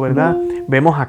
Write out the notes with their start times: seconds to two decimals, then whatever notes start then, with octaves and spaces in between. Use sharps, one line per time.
0.08 C#3
0.17 C4
0.26 F4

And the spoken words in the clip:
¿verdad? Vemos a